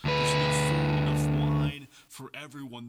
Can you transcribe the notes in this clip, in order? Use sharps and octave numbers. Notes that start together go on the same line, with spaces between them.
D2 B4